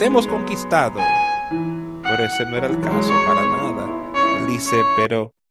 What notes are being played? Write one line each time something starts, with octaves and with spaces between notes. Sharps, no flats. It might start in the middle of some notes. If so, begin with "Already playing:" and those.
Already playing: G#3
B3
F#3
G#5
E3
F#5
F#3
E3
F#3
G#3
F#3
F#3 C#5
G#3
B3
E4
E4
C#4 C#5
E4
C#4
C#5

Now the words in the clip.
hemos conquistado. Pero ese no era el caso para nada. Él dice, pero